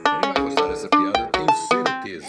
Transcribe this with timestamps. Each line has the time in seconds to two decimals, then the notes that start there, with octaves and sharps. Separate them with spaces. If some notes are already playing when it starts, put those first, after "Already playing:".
0.05 D4
0.23 C#4
0.36 C#3
0.57 D3
0.92 D4
1.15 G5
1.34 F#3
1.48 A5
1.71 B3
1.86 C4